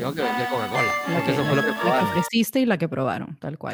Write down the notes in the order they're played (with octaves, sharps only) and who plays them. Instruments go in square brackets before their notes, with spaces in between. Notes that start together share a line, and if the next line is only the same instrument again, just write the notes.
[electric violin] B3 F#5
D5 C7
C#4 A5
A3 G#6
A#4 D5